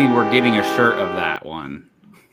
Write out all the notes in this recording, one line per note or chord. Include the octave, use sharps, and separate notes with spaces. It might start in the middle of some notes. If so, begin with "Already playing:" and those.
Already playing: C#3 E3 G#3 G4
G#2 F3 G#3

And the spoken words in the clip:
me we're getting a shirt of that one